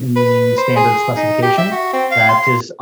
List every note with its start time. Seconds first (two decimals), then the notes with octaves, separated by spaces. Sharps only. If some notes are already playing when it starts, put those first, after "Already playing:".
0.16 B4
0.58 C5
0.76 G#4
1.16 D#4
1.42 G4
1.58 E5
1.72 F#4
1.93 C4
2.11 F5
2.29 C6